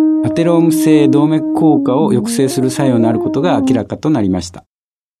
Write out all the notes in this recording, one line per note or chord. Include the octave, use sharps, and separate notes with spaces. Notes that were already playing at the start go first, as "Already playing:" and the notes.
Already playing: D#4
C#4
G#3
A#3
C#4
F4
D#4
D#4
C4
D#4
F4
D#4
C#4
C4
C#4
C4